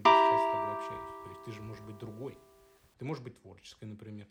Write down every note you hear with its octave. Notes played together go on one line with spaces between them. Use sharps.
E4 G4 A#5 D6